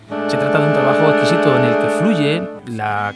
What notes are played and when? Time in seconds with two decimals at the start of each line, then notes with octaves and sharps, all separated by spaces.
0.09 G#3 A3 D4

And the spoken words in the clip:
Se trata de un trabajo exquisito en el que fluye la